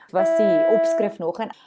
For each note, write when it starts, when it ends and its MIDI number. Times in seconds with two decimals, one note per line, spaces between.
0.19 1.10 64